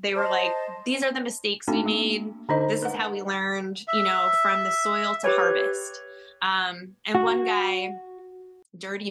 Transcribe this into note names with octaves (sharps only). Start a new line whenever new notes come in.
C5 D#5 A5
A3 C4 D4 D#4 F#4 A4
A#3
D3 D4 D#4 C5 D#5
B4 F#5
E5
G4 B4 C#5
F#4